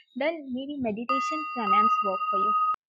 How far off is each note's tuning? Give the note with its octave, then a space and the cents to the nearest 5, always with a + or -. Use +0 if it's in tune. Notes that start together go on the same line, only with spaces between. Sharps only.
D#6 -10
D#6 +10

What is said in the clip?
then maybe meditation pranayams work for you.